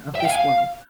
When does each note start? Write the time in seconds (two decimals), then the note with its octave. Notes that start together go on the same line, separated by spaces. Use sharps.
0.15 E5
0.20 G5
0.25 F5
0.30 G#5
0.36 F5